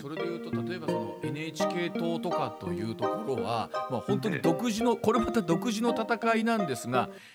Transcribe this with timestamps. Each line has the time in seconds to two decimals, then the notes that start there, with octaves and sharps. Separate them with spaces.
0.17 G3 A#3
0.53 A#2
0.88 F3 D#4 A#4
1.24 D#3
1.60 G3 D#4 G4 D#5
1.95 A#3
2.31 D#4 G4 A#4 D#5
2.67 F3
3.02 D#4 G4 C5 D#5
3.38 A#3
3.74 G4 C5 D#5
4.09 C3
4.44 G3 C4
4.81 A#3
5.16 F4 D#5
5.52 G3
5.87 C4 D#4
6.23 A#3
6.59 F4 D#5
6.94 G3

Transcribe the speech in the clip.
それでいうと例えばその NHK 党とかというところは、まあ、本当に独自のこれまた独自の戦いなんですが